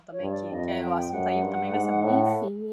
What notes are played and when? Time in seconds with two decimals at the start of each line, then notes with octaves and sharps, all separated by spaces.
0.12 C#5
0.22 G2
0.27 C#5
0.32 D5
0.52 F2 D#5
0.67 E5
0.82 G5
0.97 G5
1.12 F#2 F#5
1.43 G2
1.73 G#2
2.04 A2
2.24 F#5